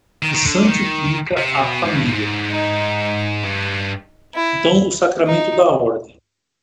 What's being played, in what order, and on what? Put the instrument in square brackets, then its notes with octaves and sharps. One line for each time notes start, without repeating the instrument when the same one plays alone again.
[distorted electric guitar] D#3
D#3
D3
D#3
C3
B2
G#2
G2
G#2
[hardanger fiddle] D#4
[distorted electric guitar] G2
[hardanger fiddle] E4
D#4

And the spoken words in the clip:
que santifica a família. Então, o sacramento da ordem